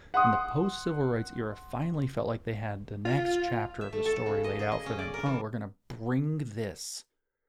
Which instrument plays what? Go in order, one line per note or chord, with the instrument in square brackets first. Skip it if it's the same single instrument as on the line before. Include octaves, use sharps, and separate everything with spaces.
[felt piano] F#5 C6 D#6
[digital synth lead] F4
[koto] E5
A3
A4
C#3
D#5
G#4
D#5
C#4
D5
A#4
E3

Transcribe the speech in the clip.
in the post civil rights era finally felt like they had the next chapter of the story laid out for them. Oh, we're going to bring this